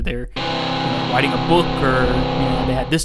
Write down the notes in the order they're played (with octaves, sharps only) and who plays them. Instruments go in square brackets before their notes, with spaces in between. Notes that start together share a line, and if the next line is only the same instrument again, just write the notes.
[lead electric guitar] C3 E3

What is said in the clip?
they're you know writing a book or you know they had this